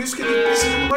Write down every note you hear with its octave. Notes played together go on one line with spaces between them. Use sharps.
G#3 G#4 A#4 C#6 G6
B3 A4 G5 G#5
D2 C4 F#4 B4
C#4